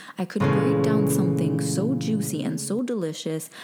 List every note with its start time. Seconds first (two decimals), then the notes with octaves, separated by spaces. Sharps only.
0.40 A#2 C#3 E3 G#3 A3 C#4